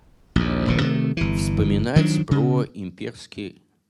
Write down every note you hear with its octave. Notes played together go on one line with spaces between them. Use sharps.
A#1 D#2
D#1 A#1 A#2 D#3
C3 D#3 G#3 A3
G1 E3
D#3 F3 F#3 D4
C#3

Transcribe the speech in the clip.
вспоминать про имперский